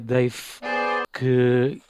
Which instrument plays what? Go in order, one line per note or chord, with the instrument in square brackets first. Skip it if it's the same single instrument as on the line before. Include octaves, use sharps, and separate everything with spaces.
[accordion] B3 D5 [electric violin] G#4 C5